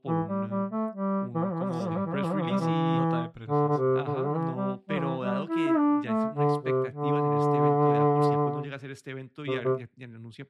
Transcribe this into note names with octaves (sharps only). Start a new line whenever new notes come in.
E3
G3
G3
A3
G3
E3
G3
E3
G3
E3
G3
E3
G3
E3
G3
E3
G3
E3
G3
E3
D3
D3
C3
D3
C3
D3
E3
G3
G3
E3
G3
E4
E4
D4
A3
D3
C3
D3
C3
C3